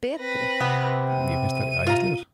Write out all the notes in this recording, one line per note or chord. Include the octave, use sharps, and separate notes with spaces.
C4 B4 A#6
C3 B3
D#7
F4 A#5